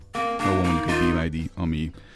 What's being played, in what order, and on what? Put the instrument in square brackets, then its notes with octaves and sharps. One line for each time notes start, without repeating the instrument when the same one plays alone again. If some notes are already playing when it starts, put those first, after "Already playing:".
[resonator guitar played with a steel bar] A#3 [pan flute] C4
[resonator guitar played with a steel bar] A#3 [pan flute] D4
[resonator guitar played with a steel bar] A#3 [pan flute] D#4
[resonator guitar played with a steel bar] D#4 [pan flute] F4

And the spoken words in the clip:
ahol mondjuk egy BYD, ami